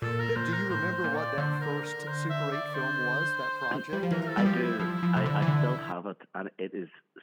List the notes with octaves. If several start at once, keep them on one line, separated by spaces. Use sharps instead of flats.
A#2 A4
A#4
A#2 C5
A#4
A2 C5
C5
A#2
D5
D3 C5
A#4
A#4
C5
E5
D5
C5
G3
F3
E3 A#4
A#4
A4
G3
F3 G4
E4
F3 E4
F3
C3
D3
E3
D3